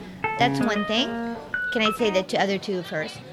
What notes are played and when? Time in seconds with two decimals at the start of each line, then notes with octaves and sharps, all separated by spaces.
0.24 A4
0.40 C#3
0.61 G#3
0.76 D#5
0.97 A#3
1.54 F#6
1.85 E6
1.99 D#4